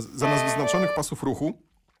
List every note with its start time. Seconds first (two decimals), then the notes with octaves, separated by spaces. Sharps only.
0.21 A3 D#5
0.62 D5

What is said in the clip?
zamiast wyznaczonych pasów ruchu